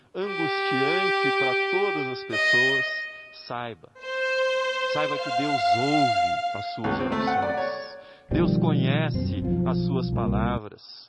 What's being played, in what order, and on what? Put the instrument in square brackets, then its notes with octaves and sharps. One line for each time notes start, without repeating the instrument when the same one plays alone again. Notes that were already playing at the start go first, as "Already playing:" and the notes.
[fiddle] G4
D#5
[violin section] C5
F5
[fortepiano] C#2
C4
A3
F#5
D5
C#5
[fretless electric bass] B2 D#3 F3 G3
F#2 C4
B1 F3
C2 A#2